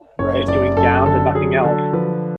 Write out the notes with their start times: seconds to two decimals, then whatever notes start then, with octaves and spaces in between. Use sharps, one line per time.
0.19 F#1 C#5
0.47 F#1 D5
0.77 F#2 A4
1.06 D3 A4
1.35 F#3 G#4
1.64 D3 A4
1.93 F3 B4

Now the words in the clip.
right? Just doing gowns and nothing else?